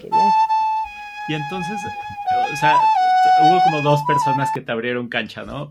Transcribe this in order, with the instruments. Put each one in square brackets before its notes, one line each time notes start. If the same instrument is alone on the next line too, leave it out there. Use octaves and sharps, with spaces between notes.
[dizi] A5
A5
G#5
F#5
G#5
A5
B5
A5
F#5
G#5
A5
B5
A5
A5